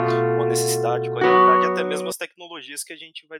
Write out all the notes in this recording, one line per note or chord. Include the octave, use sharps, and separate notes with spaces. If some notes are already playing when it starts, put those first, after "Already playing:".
Already playing: B2 A3 F4
F#3 B3 F#4